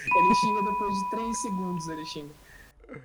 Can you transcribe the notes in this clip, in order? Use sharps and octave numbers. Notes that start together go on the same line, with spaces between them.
B5 D#7